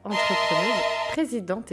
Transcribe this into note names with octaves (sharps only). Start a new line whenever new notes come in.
A#4 D#5 E5 A5 A#5 C6